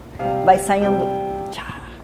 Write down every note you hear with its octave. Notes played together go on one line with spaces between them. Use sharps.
C3 G3 C4 F5
C3 G3 C4 G5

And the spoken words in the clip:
vai saindo, tchá,